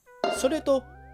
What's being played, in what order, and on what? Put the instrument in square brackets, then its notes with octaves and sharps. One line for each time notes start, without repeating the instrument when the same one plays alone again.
[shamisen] F5